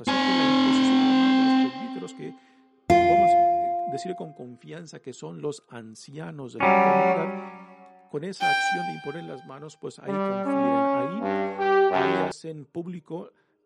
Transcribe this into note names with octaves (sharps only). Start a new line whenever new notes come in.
C4 G#5
F4
F#3 G3 C#4
G5
G3
C#4
G2
G4
F#2